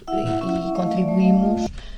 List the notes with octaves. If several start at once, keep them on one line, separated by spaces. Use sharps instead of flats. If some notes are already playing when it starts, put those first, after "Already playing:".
E4 E5 F#5
C#4 E5 F#5
A3 D#5 F5
D5 E5
A3
D#5 F5
F4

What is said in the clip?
e, e contribuímos